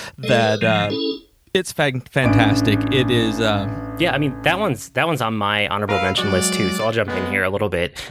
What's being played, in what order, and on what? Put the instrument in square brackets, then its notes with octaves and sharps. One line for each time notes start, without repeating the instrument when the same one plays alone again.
[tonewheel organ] G#3 A4 D#5
G#4 A#4 B4
D#3 F3 G#3
C#4 E4 G#4 A4
[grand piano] A1 D4 D7
[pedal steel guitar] A#4 B4 E6 [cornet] F5
[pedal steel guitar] F#3 G#3 F#4 [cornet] D5
[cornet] G#3 [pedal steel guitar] B3